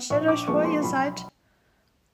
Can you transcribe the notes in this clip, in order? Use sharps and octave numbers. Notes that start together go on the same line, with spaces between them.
A#1 C#6
D6
A#2 F3 G#3 B3 C#6
C6
B1 B5